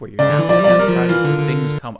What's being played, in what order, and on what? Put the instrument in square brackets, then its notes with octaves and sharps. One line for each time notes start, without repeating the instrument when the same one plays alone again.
[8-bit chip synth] C#3 [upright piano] D5
[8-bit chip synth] D3
E3
[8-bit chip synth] F3 [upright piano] D5
[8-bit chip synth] G3
[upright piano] D5
[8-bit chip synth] F3
[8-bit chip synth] G3 [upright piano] A#4
[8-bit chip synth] F3
[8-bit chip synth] E3 [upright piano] F4
[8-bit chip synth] D3
D3